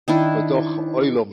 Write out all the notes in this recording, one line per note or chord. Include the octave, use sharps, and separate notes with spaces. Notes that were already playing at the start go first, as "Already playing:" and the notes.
D#3 D4 E4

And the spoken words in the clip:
בתוך אוילם